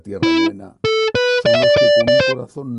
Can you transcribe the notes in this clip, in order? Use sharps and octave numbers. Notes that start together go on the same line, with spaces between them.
E4
A4
B4
D5
E5
D5
D5
D5
C5